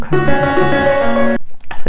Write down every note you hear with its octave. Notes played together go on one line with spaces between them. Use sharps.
F#4
C#4
C#4
F#4
C#4
C#5
A#3
C#5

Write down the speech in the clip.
können im Grunde. Also